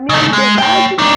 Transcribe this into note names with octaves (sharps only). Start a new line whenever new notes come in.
C#3 A3
G#3
C#5 G5
D4 D#4